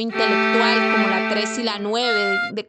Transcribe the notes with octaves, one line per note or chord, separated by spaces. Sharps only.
A3 G4
F5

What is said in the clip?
intelectual, como la 3 y la 9, de,